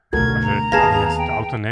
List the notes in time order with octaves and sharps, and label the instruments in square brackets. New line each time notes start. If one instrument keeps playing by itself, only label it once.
[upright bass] D2 B2 [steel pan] F#4 A4 A#4 [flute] G#6
[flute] A#5
[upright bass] D#2 B3 [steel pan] G#4 B4 F5 [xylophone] A5 G#6 A#6
[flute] G5